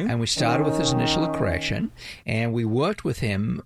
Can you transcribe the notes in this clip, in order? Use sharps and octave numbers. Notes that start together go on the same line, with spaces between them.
D#3 C#4